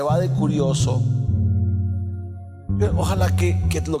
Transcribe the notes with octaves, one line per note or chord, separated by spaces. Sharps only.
C3 E3
G3
F#3
E3
D3
A2 C3
F#2 A2
G2
F#2
E2 G2
F#2
E2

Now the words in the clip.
va de curioso. Ojalá que, lo